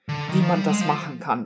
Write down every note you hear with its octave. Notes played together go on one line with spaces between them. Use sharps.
D3
D#3
F3
G3
G#3
F3